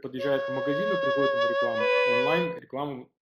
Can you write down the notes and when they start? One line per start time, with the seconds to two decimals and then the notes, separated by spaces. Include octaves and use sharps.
0.18 C#5
1.80 B4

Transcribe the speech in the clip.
подъезжает к магазину, приходит ему рекламу. Онлайн рекламу